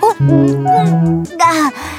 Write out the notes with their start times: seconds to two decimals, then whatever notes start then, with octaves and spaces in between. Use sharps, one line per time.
0.20 C#3
0.65 F#5
0.77 E3